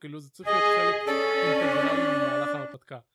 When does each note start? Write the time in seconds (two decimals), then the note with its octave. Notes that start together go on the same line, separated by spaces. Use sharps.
0.47 G#4 D#5
1.07 C#4 A4 D5
1.61 D4